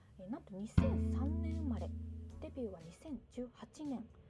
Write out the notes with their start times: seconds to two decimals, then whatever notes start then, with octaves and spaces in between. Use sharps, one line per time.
0.77 E2 A3